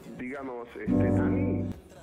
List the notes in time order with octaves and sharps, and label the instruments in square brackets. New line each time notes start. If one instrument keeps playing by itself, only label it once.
[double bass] G#1 G2 [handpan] F#3 B3 D4